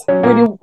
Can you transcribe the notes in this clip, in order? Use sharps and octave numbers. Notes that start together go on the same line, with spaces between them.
F#3 C#4
A#2 A#3